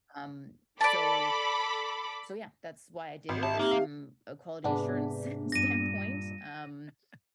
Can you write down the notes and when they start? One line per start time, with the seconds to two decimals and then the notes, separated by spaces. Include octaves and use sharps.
0.81 A4 D5 A5 B5 D6
3.29 G#1
3.43 G4 E5 A5
3.59 A#3 C4 D#4 G4
3.71 F5
4.64 G#2 C3 B3 D4
5.52 G2 A#2 A#6 D#7